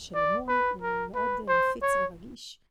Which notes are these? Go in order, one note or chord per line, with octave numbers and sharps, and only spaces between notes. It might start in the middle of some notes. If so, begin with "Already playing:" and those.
D5
B4
A#4
B4
C5
C#5